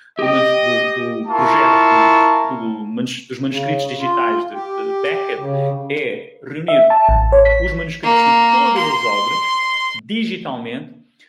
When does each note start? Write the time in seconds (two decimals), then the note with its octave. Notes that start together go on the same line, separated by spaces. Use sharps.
0.19 G4 D#5 G5
1.28 E4 F4 A#4 A5 C#6
3.50 C#3
4.00 F4
4.53 G4
5.38 C#3
6.68 E5
6.90 A5
7.09 A1
7.32 C#5
7.45 B6
8.04 A#3
8.77 C6